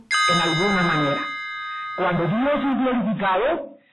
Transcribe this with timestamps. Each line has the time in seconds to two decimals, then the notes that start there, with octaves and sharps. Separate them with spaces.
0.11 D#6 G6 G#6 C7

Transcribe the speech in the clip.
en alguna manera. Cuando Dios es glorificado,